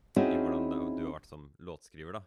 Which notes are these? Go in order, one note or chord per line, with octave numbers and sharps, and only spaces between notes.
C4 C#4 D#4 E4 F#4 G#4